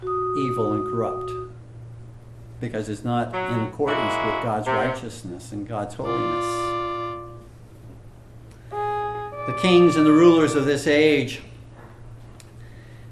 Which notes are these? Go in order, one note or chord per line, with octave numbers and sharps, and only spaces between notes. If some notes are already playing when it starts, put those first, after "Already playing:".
F#4 D#6
F#3
F#3 G#3 A#3 E4 F#4
C3
F4 D5
G#4
D5